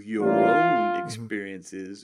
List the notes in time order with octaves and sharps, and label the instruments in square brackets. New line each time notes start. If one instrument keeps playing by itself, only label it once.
[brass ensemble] A1 A2 G3 A#3 F4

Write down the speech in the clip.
your own mm-hmm. experiences